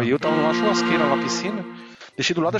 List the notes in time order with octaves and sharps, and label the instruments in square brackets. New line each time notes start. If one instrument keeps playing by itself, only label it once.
[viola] F3 A#3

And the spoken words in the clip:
É. E eu tava na churrasqueira, lá na piscina. Deixei do lado Uhum.